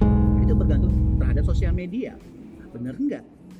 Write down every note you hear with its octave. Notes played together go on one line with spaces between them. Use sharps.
D#1 B1 G#2 G#3